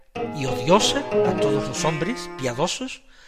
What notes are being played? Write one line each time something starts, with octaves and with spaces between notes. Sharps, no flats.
G#2 A#3
B3
G#2
A#2 B3
B2
C#3 G#3
D#3 F#3
G#3
D#3
F3